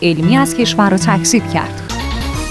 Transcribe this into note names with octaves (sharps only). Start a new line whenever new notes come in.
E3
E3
E3
G2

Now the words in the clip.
علمی از کشور را تکذیب کرد.